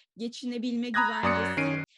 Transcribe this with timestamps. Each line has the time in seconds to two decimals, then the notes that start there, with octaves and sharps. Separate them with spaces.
0.94 A#5 B5 D#6 F#6 G#6 A#6
1.23 F#2 D5 D#6 C#7
1.57 D#3 C#4 C7 D7 D#7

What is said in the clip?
geçinebilme güvencesi